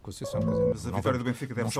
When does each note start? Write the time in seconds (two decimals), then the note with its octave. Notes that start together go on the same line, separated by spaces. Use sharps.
0.24 C#5
0.33 A#1 G#2 E3 A3 C5
0.48 B4